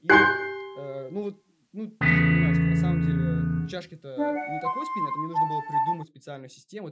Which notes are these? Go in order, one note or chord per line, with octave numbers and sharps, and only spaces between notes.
G4 G#5 C6 F#6 G6 C7
E2 C#3 A3 B3
D4
F#5
C6
A5